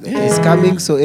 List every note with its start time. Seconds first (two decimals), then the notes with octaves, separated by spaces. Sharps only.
0.15 G#3
0.31 E3
0.48 F#3